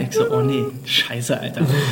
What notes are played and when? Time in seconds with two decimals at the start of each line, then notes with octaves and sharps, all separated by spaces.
0.14 A4
0.22 A#4
0.30 A4
0.42 G#4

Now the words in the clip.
Ich so, oh nee, scheiße, Alter.